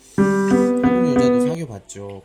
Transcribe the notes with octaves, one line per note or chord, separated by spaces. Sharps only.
G3
B3
B3
B3